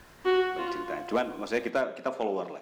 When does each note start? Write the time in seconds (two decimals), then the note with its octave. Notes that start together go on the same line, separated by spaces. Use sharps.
0.25 F#4
0.58 F4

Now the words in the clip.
banyak ceritanya. Cuman maksudnya kita kita follower lah.